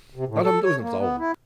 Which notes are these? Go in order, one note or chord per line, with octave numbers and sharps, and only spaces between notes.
C3
A2
A4
C#5
A#3
B3
E4